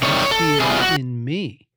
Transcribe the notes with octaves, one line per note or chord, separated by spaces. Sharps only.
C3 D#3 G3 C#5
A4
C3 E3 G3 B3 G#4
F4
F#4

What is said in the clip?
I see it in me.